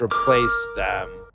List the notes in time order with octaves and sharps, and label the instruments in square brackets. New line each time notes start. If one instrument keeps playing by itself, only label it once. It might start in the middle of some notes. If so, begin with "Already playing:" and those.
[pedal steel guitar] A#4 D6